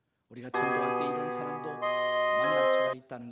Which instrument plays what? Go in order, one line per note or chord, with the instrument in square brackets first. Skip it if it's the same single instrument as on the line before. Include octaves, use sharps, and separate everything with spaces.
[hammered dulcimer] B2 G4 G#4 [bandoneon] B3
[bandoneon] D#5 C6
[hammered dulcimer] C4 G#5